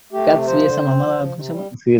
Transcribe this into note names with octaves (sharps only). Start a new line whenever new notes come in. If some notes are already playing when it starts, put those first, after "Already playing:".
A3 G4
C3
F3 C5
D3
C4
F3
F3
C3
G3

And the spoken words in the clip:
Gatsby, esa mamada, ¿cómo se llama? Sí,